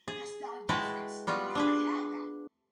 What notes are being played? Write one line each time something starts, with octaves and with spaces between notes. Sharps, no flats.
G#4
G#3 E4 F#4 B4 G5 A5
G3 B3 F4 F#4
D4 G#4 B4